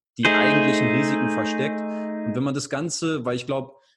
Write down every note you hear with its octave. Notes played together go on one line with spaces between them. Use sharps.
A3 D#4 G#4 C5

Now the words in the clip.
die eigentlichen Risiken versteckt. Und wenn man das Ganze, weil ich glaube,